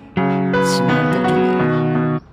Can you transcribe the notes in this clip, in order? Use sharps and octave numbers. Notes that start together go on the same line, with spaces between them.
C#3 F#3
B4
D#3 B3
F#3
D#3 F#4
F#3
B2 D#3
B2